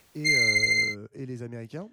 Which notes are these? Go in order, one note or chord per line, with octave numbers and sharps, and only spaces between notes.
C7